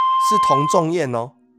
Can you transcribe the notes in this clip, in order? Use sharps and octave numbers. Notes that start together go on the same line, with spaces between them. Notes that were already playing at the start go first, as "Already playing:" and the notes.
Already playing: C6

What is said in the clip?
是童仲彦哦。